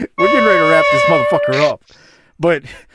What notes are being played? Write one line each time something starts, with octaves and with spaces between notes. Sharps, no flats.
D5 C#6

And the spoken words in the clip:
We're getting ready to wrap this motherfucker up. But